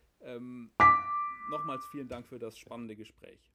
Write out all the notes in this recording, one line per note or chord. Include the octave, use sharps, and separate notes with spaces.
D6 B6